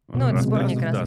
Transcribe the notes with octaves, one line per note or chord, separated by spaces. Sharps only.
B2
C3
C#3
G#3